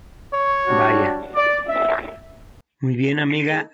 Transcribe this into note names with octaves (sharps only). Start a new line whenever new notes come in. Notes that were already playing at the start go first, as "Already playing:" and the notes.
C#5
G3 D4 F#4
D5
E5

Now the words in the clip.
Vaya. Muy bien, amiga.